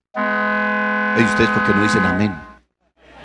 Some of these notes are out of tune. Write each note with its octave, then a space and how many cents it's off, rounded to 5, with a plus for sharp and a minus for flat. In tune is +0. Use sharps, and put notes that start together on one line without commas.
G#3 +15 B3 +30